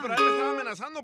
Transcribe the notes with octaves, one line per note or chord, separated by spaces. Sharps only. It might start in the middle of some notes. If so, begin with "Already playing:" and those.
C#4 G#4 D#6